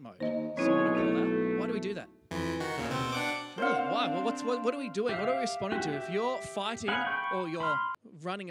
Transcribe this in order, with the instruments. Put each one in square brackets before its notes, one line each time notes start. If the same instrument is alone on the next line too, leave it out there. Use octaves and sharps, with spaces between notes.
[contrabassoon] D#2 [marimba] C5 D#5
[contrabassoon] B1 [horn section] B2 G#3 C#5 [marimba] C4 E4
[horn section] A3 [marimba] E4 F#4 C#5
[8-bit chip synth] F2 E3
D#3 F#4
D#2 A#2 C#3
B2 C4
D4 F#5 D6
[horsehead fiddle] C4 D4 [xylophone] A#4 C#5 F#5 [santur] C5 F5
[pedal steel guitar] G4 E5 F5
F#4 G4
G4 E5
G#4 F5 F#5 B5
G5 B5 C#6 G6
B5 C6 F6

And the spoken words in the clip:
mode? Someone want to call out? Why do we do that? Adrenaline. Why? Well, what's, what, what are we doing? What are we responding to? If you're fighting or you're running